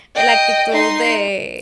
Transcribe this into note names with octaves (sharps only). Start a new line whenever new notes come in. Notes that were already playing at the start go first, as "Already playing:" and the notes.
D#5 G5
D#4 C6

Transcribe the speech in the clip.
La actitud de...